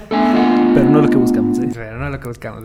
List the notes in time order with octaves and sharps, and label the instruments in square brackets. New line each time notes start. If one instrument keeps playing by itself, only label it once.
[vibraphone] A3 B3 D4 [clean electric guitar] A4 E5 G#5
[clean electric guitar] F4 D#5 F#5